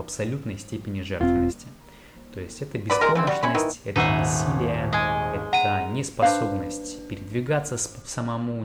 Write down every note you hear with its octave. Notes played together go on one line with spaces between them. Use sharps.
E1 C4 F4
D3 B4 D5 B5
D#3 G#3 F4 A#4
C#3 E3 C4
G3 F#4
C3 C#4 C#5 B5
D#3 E3
D#1 G#1 D#4 G#4 B4 E5 F#5
G#3 D#5 G#5
F#5 A#5 D#7
D4 B4 C5 F5